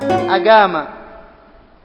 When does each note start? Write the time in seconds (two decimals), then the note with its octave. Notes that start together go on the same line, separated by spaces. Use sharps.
0.01 C#4
0.10 F#4
0.18 F4